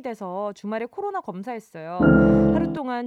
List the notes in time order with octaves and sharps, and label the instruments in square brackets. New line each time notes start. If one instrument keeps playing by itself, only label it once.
[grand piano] C#2 D3 E3 C4 F6